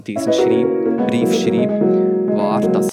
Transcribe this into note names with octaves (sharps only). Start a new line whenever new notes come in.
C#4 E4
B4 D#5
F#4 A#4
A#3 C#4
A#3 C#4
A#3 C#4
G#3 B3
F#3 A#3
F#3 A#3
F#3 A#3
G#3
G#3
F#3 A#3
G#3
G#3
G#3
F#3 A#3